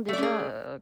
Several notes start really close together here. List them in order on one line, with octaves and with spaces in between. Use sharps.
A3 D5 C#4 G#4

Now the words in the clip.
déjà,